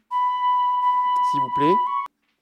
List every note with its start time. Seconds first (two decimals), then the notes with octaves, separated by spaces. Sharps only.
0.11 B5
0.82 B5
1.51 B5
1.87 C#6